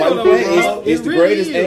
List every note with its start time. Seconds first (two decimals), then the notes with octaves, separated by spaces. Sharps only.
0.24 F#4
0.57 F5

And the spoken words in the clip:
while you playing, bro. it's, it's It the really greatest is.